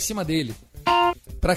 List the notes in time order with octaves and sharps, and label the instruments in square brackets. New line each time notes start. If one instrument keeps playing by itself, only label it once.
[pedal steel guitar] F4 [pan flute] A#5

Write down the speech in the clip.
cima dele. Para